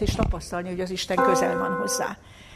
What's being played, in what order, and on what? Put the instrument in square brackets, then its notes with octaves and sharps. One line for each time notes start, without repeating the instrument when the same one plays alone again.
[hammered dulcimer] C4 B4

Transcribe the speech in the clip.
és tapasztalni, hogy az Isten közel van hozzá.